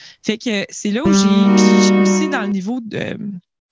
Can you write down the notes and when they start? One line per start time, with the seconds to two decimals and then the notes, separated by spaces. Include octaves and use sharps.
1.05 G3
1.42 A#3 D#4 F#4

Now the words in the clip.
Fait que c'est là où j'ai. Puis aussi dans le niveau de.